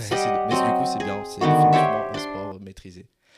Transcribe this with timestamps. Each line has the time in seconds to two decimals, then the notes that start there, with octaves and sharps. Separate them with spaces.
0.11 G3 G4 D#5 F#5
0.51 F#3 C4 D#5
1.00 G#4
1.41 D3 D#3 B3 F#4
1.73 G4 C5 C#5 E5
2.14 D4 C6